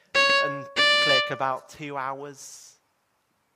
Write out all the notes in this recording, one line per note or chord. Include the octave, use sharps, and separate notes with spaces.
C#5
D5